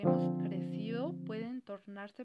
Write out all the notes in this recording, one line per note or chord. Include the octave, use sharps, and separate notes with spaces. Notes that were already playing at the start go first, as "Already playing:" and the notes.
D3 F3 C4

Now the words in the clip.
hemos crecido pueden tornarse